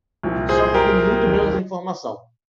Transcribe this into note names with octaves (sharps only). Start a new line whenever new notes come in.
C2 A#2 F3
G#4 C5
G4 A#4
F1 D#2 D#3